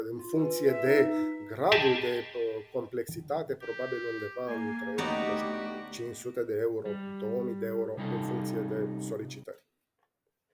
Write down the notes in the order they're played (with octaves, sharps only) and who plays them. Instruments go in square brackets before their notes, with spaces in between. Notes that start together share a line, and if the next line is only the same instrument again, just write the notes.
[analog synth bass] F4
[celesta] B4 [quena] G#5
[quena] E5
[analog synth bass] D#4
[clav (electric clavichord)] G4 G#4 D#5 G#5 A5
[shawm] G4
[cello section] A#3 [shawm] G#5
[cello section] D2 G4 [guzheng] B3 D#4 D5 [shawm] F#4
[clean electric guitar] G3
C3 G3 C#4 D#4 F4 A4